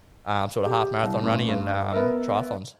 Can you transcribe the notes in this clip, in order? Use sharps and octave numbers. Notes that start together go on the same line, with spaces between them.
G4
C2
A1
G2
B3 A#4 E5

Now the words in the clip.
um, sort of half marathon running and um, triathlons.